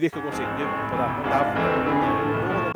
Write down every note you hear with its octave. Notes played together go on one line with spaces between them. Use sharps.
G#2
F3 G#3 C4
A1
A2 G#3 C4 G#4
E1
E2 C3
G#1
G#2 G#3 D4 F4
F1
F2 E3 A3 C4
D2
D3 A3 E4 G#4
A2
F3 A3
B1
A2 F3